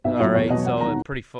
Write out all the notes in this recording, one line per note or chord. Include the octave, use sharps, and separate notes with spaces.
B1 E5
A#2 F#3 C#5
E2 C#5
B2 F#3 D#5
E1 F#5
D#3 A#5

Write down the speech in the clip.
All right, so a pretty